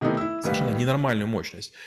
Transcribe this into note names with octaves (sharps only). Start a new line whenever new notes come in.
C3 D#3 A3 B3 D#4 E4
E4 E6
D2 D#3 G3 B4 F5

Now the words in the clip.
совершенно ненормальную мощность.